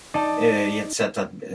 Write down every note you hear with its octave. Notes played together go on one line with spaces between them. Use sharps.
D#4 D5 A5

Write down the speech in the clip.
eh, i ett sätt att